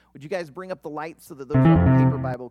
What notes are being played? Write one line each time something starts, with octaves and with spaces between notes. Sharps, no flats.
C3
E3
F2
C3